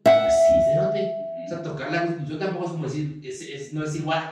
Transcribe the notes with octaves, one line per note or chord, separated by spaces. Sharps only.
E5 F#5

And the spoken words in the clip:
pues sí, cerote. O sea, tocar la constitución tampoco es como decir, es, es- no es igual a